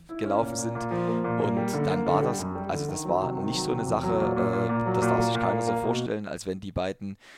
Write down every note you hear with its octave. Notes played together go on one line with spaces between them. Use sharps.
E4
C#4
A#2
A#2
A#2
F3
A#3
A#2
A#3
G3
D3
A#3
D3
G3
F#2
G3
D3
D#3
F#3
C3
D#3
F#3
C3
E2
F#3
A#2
A#2
A#2
A#2
F#3
A#2
A#3
A#2
A#3
A#3
B2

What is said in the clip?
gelaufen sind. Und dann war das, also das war nicht so eine Sache, äh, das darf sich keiner so vorstellen, als wenn die beiden